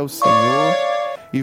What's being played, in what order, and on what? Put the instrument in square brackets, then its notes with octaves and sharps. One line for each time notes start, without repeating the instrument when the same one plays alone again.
[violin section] C#5 [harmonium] D5 [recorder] F5 [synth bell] C#6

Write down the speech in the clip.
ao Senhor e